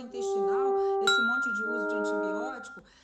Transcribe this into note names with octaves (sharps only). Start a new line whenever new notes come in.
G4
F6
D#4 G#4